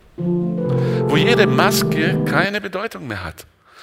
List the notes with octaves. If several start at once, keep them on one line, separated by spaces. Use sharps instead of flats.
D3 F3 F4
A3
B4
C3
A#4
A3 A4
G#4
D#3 G3 G4
A3
G#3
D#3
D#3 B3 B4